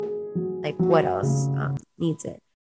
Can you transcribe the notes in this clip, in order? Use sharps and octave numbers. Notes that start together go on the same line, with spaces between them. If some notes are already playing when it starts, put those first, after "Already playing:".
Already playing: G#4
F#3
F#3
C#3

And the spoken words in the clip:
like what else um, needs it.